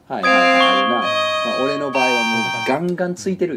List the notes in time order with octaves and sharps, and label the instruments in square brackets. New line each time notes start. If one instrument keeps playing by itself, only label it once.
[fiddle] C4 F5 [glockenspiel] D#6 G#6 D7
[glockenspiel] C#6 G7
[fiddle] D#5
[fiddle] G5 [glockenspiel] A#5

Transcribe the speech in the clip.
はいはいはいあるな。まあ、俺の場合はもうガンガンついてる。